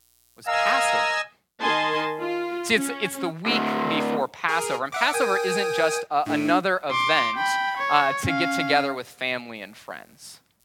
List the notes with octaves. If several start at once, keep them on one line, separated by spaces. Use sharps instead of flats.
A#4 D#5 F5 G#5 A#5 E6
D#3 D#5 G#5 A5 C6
F4
C#4
A2 D3
G#4 A#4
E5 F#5 D6
A#4 G5 G#5 D#6
A2 A3 D4
C6 D6
G5 B5
C#5
C#4 F5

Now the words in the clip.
was Passover. See, it's, it's the week before Passover, and Passover isn't just uh, another event uh, to get together with family and friends.